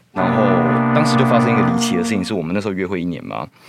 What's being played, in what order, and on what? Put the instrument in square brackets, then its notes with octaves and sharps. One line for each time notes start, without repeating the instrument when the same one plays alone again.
[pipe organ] C3 B3 D4 [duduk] A#3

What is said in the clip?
然后当时就发生一个离奇的事情，是我们那时候约会一年嘛。